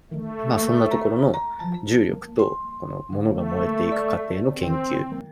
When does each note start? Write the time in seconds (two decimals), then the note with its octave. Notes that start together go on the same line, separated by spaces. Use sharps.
0.12 A3
3.26 A3
4.52 C4